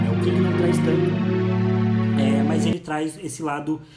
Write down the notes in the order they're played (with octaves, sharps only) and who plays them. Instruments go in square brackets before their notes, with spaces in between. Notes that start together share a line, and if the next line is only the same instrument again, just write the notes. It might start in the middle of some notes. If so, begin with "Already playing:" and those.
Already playing: [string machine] G#2 D#3 F#3 A#3 F4
F#4
A2 F#3 A3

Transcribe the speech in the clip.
Né? O King não traz tanto, é, mas ele traz esse lado